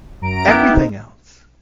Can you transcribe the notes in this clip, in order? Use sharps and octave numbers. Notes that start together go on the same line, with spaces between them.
F#2 A#5 D7
B3 E4 G4
C3 D#4